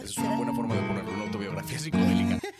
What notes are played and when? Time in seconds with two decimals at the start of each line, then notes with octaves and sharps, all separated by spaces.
0.17 C#3 A#3 A5 A#5
0.69 B2 G3 G#3 E4 F#4 A4
1.06 A4 A#4 D5 F#5
1.26 G#3
1.50 D#3
1.92 F#2 F3 A#3 G#5